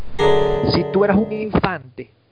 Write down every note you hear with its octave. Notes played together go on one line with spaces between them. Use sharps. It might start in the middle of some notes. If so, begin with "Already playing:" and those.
F#2 D3 D4 G#4 A#5